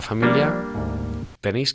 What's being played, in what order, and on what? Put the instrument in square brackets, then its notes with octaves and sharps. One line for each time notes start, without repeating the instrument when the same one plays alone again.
[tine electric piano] F3 D5 [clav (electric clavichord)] G3 A#3 D4
[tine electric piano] D2 G#2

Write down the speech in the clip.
familia tenéis